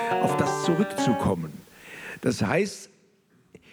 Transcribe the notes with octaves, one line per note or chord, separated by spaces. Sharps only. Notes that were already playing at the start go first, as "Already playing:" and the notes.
Already playing: A#3
F#3
D3
G4
G3
G3
C#4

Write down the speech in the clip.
auf das zurückzukommen. Das heißt,